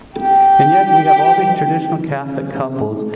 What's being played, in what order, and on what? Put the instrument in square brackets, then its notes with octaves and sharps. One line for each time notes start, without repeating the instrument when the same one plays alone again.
[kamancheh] G4 G5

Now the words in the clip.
And yet, we have all these traditional Catholic couples